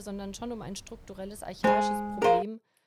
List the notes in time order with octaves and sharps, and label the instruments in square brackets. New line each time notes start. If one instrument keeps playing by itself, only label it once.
[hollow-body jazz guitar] G#3 G#4 [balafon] C5
[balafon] G#4 F5 [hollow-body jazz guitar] A#4 C5